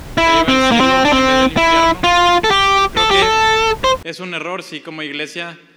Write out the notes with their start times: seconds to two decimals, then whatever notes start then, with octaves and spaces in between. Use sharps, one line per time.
0.18 E4
0.48 C4
0.72 A#3
0.80 C4
1.05 D4
1.12 C4
1.57 E4
2.04 F4
2.44 A4
2.51 G4
2.97 A4
3.11 G4
3.23 A4
3.84 C5